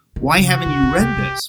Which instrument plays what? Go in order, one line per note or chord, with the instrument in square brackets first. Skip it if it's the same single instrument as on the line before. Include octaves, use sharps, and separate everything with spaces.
[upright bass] D#3
D3
C#3
[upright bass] C3 [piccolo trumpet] F#4
[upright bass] C#3
D3
[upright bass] C3 [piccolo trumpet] G4
[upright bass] C3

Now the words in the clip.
why haven't you read this?